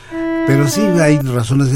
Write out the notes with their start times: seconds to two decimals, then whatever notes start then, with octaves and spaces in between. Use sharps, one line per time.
0.10 E4
0.74 D4